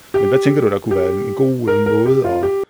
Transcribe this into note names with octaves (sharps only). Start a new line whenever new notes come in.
G4
G4
A#4
A#4
G4
F4
G4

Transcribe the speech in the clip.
Men hvad tænker du, der kunne være en, en god øh, måde at